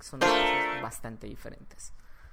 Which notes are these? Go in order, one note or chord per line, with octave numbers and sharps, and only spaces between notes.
A3 A#3 D4 F4 C5